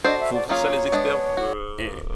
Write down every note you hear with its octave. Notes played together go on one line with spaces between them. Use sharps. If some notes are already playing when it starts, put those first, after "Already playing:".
D4 F#4 A4 C5 D#5
E5
D5
F#3 A#3 C#4 F4 G#4 C#5
G#3 B3 D4
F#4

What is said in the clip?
faut ça les experts vous le Et-